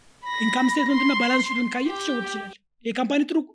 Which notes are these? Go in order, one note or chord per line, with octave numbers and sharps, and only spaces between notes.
B5 A#6
C6
G4 G5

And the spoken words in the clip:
income statement ኡና balance sheet ኡን ካየህ ልትሸወር ትችላለህ። የ company ጥሩ